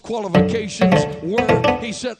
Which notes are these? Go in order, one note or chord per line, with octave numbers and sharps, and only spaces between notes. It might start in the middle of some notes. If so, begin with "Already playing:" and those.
F#2 D3
F#3
D2 D3 A3
B3
E2 B2 A3
D4
B3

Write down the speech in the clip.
qualifications were? He said,